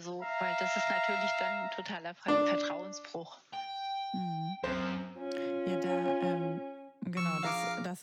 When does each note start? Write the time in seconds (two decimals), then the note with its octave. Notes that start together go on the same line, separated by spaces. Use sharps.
0.21 E5 F5 A#5
2.28 D4
3.53 G5
4.64 F#2 C4 C5
5.17 C#4 F4
7.17 F3 C#6 E6
7.43 D4 G#4 F5 A#5 D6 F6